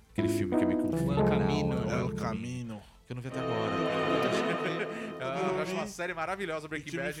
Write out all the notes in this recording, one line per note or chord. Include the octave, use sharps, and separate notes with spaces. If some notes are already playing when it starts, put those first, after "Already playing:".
G#2 C4 D4 E4 F4
B3 D#4 E4
D2 C#3 E3 F#3
F3 G#3 A4
E3 C4 F4 F#4 A4 D#5
E3 F#3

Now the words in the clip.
Aquele filme que é meio que um O El Camino, né? El Camino. Que eu não vi até agora, Também não vi. Eu também não vi. Eu Também não acho vi. uma série maravilhosa, E Breaking me Bad.